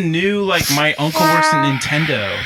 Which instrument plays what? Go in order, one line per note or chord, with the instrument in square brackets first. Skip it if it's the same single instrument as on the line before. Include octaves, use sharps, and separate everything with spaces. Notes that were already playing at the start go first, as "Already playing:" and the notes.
[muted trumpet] D#4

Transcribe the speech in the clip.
new like my uncle works at Nintendo.